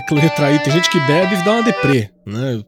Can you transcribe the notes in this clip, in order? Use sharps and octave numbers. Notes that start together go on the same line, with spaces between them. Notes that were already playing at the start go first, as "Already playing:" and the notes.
Already playing: G5
D4
E4 E5
G5
G4 E5
G5
E5
D5
B4